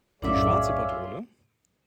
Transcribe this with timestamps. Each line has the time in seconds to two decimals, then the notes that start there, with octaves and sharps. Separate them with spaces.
0.22 B1 F#2 A2 G#4 C#5 D5 E5 F5
0.88 F4